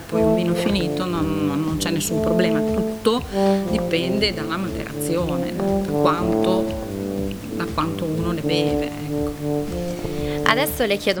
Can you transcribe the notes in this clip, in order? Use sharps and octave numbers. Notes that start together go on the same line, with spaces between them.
A3
F3
D3
G2
G2
A3
G3
F3
C3
A2
A2
D3
F3
G3
D3
A2
G2
A2
G2
A2
D3
D3
D3
F3
D3